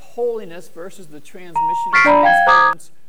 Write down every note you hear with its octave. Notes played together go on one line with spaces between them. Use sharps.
A#5
C#6 F6 A6 B6 C7 D7
D4 D5 A#5 B5
F5 G5 G#6
C5 A#5 D6 D#6 G#6